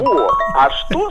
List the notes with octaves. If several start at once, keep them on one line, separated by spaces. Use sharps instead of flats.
B5
E6
C#6
E5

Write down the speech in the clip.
Вот. А что